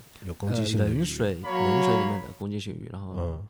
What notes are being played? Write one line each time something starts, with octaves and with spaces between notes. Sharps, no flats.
F#3 A#3 C#5 B5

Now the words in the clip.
有攻击呃，性的鱼冷，水冷水里面的攻击性鱼，然后、嗯